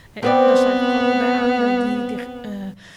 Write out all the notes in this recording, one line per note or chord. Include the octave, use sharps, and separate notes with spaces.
B3 C4 B4 D5